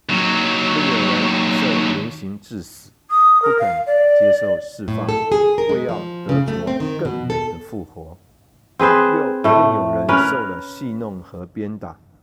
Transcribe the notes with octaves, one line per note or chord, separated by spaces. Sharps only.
D#2 F#3
D#6
A#4
F5
D5
A2
A4
G#4
A#4
G#3
F3
C#3
A3
C4
D#3
B2
A4
C4 G#4 B4 C5
A2 A3
C#4 A#4 B4